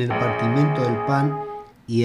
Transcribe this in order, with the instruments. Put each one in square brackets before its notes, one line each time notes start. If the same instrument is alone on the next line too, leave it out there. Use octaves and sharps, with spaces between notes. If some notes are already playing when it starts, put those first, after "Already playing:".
[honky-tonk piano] A#1 [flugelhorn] G#4